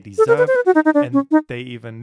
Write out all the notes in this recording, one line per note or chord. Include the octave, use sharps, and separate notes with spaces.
A4
A#4
B4
C5
B4
F#4
D#4
D#4
D4
C#4
D#4